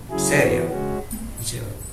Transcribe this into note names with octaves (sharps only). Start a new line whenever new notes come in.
C#3 F#3 E4 G#4
E3 B3 F#4
C#3 G#3 C#4 F#4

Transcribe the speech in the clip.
seria, diceva,